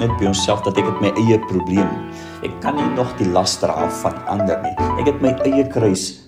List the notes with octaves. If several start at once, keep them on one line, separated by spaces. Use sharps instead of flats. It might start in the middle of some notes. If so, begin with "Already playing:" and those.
Already playing: B2 F#3 D4
B5
F#5
A5
B5
B5
F#3 D4 A4 B5
D6
B5
D6
B5
A5
B5
A5
E3 A3 F#4
B5
B2 F#3 D4 A5
B2 A3 E4 A4
F#5
E5
E5
F#5
B2 A3 D4 F#4 A4 A5
B5
A5
E5
D5
E5
D3 B3 F#4 A4